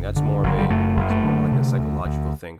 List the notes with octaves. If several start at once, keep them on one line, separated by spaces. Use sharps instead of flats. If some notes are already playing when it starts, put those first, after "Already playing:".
Already playing: F#1
D3
F#1 F#3
G3
F#2 A3
F#1
A3
D3
C3
D2
D2